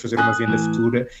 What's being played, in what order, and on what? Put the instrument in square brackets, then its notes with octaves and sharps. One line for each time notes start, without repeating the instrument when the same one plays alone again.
[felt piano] G#5 D#6 F#6
[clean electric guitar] A2 E3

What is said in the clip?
fazer uma venda futura,